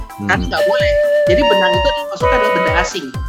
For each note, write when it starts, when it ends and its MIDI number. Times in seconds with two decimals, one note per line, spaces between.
0.57 2.15 74
1.41 1.99 82
2.22 2.85 71
2.22 2.85 73
2.22 2.85 75